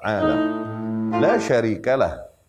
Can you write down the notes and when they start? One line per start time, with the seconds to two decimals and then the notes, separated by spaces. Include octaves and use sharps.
0.19 A2 D#4
0.66 A2
1.11 A2 F4
1.27 G4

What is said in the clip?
alam. La syarikalah.